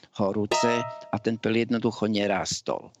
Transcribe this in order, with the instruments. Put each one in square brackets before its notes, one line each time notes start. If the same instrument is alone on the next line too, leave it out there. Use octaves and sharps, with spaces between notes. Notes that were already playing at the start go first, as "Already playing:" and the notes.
[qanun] D#5 E5 A#5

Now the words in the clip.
horúce a ten pel jednoducho nerastol.